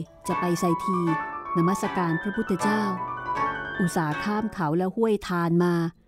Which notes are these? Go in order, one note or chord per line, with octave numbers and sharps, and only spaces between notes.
B5
E3 G3 D4 A4 C#6
C#6
B5
C#6
D6
A3 D4 A4 C#6
E6
D6
C#6
C#6
A5
F#3 C#4 G4 B4 A5
B5
A6
G6
F#6
E6
B2 A3 D4 D6
C#6
B5
D6
F#6
B5
D3 A3 C#4 C#6
G6
F#6
G6
A6
F#3 C#4 F#4 G6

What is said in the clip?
จะไปไซทีนมัสการพระพุทธเจ้าอุตสาข้ามเขาแล้วห้วยทานมา